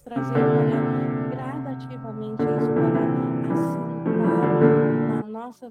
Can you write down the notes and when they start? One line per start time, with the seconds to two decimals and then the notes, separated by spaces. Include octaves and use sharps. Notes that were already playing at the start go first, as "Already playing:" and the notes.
0.16 C3
0.35 A#2 D3
0.72 C3
2.39 A#2 D3
2.58 A#2 D3
2.76 C3 E3
2.95 C3 E3
3.50 E3 G3
4.06 F3 A3
4.24 E3 G3
4.42 D3 F3
4.61 A#2 D3